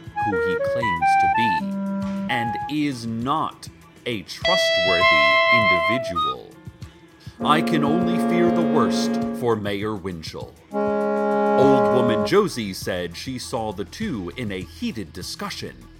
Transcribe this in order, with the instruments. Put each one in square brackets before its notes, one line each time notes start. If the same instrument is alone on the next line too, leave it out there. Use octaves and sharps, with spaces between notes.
[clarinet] G#5
A#4
C#5
B5
G5
A5
G3
G#5
[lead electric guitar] E5
[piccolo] C6
D#6
[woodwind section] F2 C#3 F3 A#3
[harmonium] G#3 C#4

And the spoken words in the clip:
who he claims to be, and is not a trustworthy individual. I can only fear the worst for Mayor Winchell. Old woman Josie said she saw the two in a heated discussion